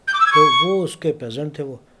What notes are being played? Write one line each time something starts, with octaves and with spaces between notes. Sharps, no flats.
G6
D6
E6
G#6
C#6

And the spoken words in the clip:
تو وہ اس کے پریزنٹ تھے وہ۔